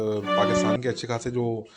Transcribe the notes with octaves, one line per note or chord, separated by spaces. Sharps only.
F#3 D4 D5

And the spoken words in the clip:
पाकिस्तान के अच्छे खासे जो